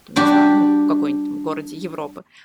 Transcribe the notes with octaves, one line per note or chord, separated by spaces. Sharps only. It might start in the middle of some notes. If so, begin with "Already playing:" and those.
G3 D4 F#4 G4